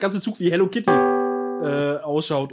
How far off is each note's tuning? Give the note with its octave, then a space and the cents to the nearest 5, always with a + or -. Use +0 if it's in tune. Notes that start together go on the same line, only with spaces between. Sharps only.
B3 +15 G4 +15 C#5 +0